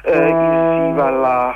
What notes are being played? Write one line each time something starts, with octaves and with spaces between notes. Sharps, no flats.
E3